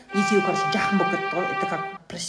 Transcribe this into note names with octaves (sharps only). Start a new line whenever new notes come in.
G4
G4
G4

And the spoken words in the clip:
екеуі короче жақын болып кетті ғой это как